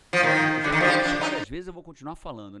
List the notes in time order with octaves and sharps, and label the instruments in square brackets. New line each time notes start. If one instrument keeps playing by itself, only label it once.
[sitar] F3
D#3
D3
D#3
F3
G3
D4
D#4